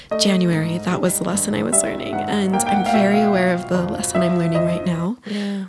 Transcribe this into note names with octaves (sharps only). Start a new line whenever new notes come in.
A3 D#5
G#2
G3
G2
G3 E5
G#2 F#5
A#3 G5
G5
F#5
F5
B2 E5
F5
F3
F2
F3 E5
F2 D#5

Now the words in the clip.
January that was the lesson I was learning, and I'm very aware of the lesson I'm learning right now, Yeah.